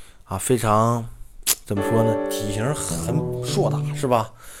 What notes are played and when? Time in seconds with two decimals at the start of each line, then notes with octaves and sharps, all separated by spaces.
1.76 G3 D4 A4 C#5 D5
2.91 E2
3.09 B2
3.48 D3